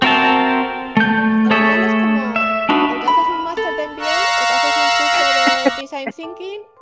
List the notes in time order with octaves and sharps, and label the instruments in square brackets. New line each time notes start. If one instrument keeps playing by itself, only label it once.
[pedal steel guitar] C4 F#4 A#4 E5 A5
A3 G6
A3 G#4 A4 C#5 E5
E5
D4 D#4 F#4 B4
[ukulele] B5
A4
[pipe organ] F5 A#5 C#6 E6 F#6